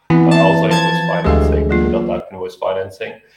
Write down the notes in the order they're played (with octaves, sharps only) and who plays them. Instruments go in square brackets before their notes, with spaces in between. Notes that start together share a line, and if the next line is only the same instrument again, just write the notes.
[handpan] E3 [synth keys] B3 [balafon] C4 E4
[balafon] A#3 E5 [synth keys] A5
[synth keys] F3 A5 G#6
[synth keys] D2 G#3 [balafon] G4 A4 F5
[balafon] F#3 A#3 F4